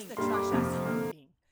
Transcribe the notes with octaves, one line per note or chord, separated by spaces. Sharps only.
G2 G3 A#3 C6
D6
F2 C3 F3 A#3
D3 A#3